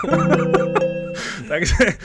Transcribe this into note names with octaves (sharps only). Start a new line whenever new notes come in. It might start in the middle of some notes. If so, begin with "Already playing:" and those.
D#3 F#3 B3 E4 C5
B4
C5
C5